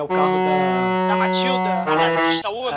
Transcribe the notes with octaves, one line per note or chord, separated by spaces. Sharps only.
F#3
D#3
E3
E3